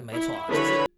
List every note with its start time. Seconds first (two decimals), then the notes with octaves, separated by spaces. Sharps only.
0.14 E4
0.50 D3 E3 B4 C#5 B5